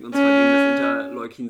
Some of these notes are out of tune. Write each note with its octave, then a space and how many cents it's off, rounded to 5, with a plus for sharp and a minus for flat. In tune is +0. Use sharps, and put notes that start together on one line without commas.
C#4 +15